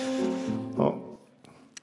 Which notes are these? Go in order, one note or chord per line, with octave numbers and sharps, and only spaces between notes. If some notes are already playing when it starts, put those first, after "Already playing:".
Already playing: C4
F#3 A3
A2
F#3 A3